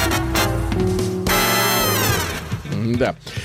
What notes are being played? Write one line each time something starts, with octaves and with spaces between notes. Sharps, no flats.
E4
F#3 F#4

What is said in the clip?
Да.